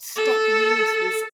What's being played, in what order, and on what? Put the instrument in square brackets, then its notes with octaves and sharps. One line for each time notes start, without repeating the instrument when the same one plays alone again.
[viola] A4